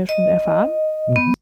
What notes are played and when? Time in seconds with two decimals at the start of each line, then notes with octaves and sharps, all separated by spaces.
0.09 D#5
1.16 B3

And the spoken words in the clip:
ja schon erfahren, Mhm.